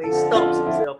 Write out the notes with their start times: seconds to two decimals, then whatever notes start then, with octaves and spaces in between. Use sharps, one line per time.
0.04 F2 D3 F3 A4
0.35 F4
0.67 E4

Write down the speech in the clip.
He stops himself.